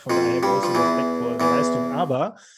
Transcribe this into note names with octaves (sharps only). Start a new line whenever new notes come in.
F2 F3
G2 G3
F3
E2 E3
E2 E3